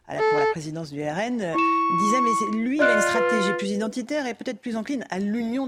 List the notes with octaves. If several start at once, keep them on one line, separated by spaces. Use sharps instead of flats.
A4
E4 C#6 E7
F4 D5 D#5 F#6
B4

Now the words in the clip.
pour la présidence du RN, euh, disait mais lui, il a une stratégie plus identitaire et peut-être plus encline à l'union